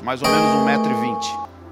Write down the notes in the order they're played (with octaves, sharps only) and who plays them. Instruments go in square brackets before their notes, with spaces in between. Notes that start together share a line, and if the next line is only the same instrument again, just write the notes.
[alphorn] A3 [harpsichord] G#4 D#5 G5 [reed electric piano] A#4 B4 [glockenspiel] G#5 C#6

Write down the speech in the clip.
mais ou menos um metro e vinte,